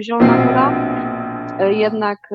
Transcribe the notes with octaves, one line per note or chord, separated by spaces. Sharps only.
A#1 B2 C4 C7